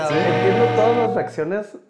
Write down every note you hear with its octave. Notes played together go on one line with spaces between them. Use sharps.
A#2 F#3 D4 D#4 A#4 F#5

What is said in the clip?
entiendo todas las reacciones